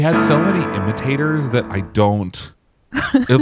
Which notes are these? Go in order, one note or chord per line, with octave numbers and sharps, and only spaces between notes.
G1 A3 E4 A4 D#6 F6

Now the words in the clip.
had so many imitators that I don't. It